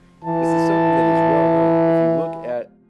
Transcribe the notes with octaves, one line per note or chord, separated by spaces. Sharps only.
E3 A5